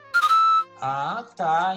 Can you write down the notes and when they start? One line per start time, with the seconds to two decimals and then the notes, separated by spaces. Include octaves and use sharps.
0.14 F6
0.22 D#6
0.29 E6